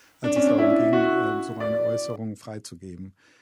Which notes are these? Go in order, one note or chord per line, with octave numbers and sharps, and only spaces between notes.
D4
C#4
D4
E4
F#4
D5